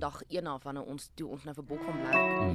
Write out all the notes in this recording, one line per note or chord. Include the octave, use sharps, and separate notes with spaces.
D#3 E4
F#3 E5 B5 C#6 A#6 E7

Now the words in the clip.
dag 1 af wanneer ons toe ons nou vir Bok van Blerk mm.